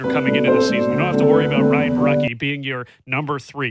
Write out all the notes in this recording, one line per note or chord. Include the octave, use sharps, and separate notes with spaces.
C2 B4
B2 A3 D4
C2 A4 C5
B2 A3 D4
D2
D3 A3 C4
A4
D2 B4
D3 A3 C4
E2
D3 G3 B3